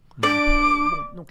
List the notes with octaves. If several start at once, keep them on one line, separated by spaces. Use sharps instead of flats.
D4 D5 D6 D7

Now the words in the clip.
Hmm. Euh, bon, donc